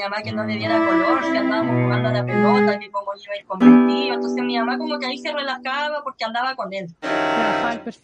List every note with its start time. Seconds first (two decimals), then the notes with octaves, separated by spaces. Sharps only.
0.23 A2
0.63 E4 D5
1.20 C4 E4
1.63 B2
2.29 G#3 G#4
3.60 B3 D4 E4 G4 G#5 G6
7.03 F#2 D#3 F3 G3 C#4 E4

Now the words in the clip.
mamá que no le diera color si andábamos jugando a la pelota, que cómo iba a ir con vestido. Entonces mi mamá como que ahí se relajaba porque andaba con él. El perfil.